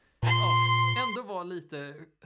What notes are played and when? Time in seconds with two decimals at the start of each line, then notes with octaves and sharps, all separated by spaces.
0.23 A#2 C6